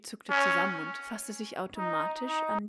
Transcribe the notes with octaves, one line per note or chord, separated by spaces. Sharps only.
C#4
D#4
D#4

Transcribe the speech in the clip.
zuckte zusammen und fasste sich automatisch an